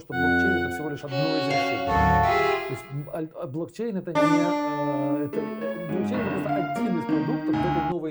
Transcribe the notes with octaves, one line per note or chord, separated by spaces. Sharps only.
F2 F#5
C#4 F#4
F5
G#1 D2 F#3 F#4 A4
F4 G4 G#4 E5
D4
A3
C#5
G#2
F#1
D3
F5
A#3
D#3
D2